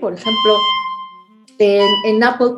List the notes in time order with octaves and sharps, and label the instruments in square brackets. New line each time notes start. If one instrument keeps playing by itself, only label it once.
[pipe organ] C6
B5